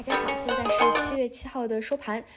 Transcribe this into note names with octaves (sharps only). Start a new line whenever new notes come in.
D3 G3 B3
C#4
C5 F#5
G#4 D#5
D#3 F#5 G#5 C6
D4 F#4 D5